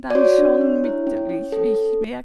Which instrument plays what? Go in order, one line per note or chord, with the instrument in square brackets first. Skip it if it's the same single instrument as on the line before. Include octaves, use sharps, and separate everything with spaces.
[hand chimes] D5
F#4 C#5
D4
D4
E4
C#4
C#4
A4
A4